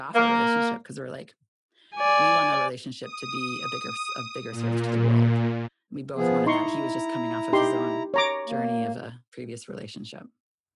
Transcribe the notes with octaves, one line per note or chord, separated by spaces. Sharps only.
A#3
D5 G#5
D#6
A#2
F3 B3 G#4
D#4 E4 A#5 C6 C#6
D#4 G4 C6
C#5 A#5 D6
A#3